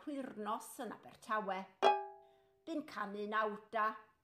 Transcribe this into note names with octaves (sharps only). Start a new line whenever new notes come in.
G4 E5 G#5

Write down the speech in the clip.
hwyrnos yn Abertawe. Bu'n canu nawda